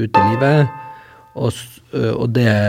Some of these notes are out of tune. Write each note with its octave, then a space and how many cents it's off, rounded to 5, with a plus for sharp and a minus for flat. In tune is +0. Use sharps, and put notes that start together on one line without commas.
C5 +0 A5 +0 D#6 +0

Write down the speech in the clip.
ut i livet. Og, øh, og det,